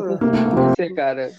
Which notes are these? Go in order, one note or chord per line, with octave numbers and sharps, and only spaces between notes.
C3 A#3
C3 A3
A#3
C3 F3 C4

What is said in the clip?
eu vou você, cara.